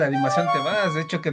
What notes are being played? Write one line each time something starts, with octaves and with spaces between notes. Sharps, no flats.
G5
D5
F5
C#6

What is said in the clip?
de animación te vas? De hecho, que